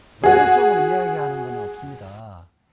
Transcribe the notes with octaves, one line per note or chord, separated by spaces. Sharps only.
F#4 G#4